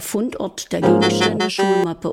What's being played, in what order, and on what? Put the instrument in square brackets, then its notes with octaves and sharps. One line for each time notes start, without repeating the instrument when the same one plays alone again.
[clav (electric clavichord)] G#2 F3 A#3 C#4 [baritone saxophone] G3
[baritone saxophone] F#3
F#3
F#3
G3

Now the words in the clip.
Fundort der Gegenstände, Schulmappe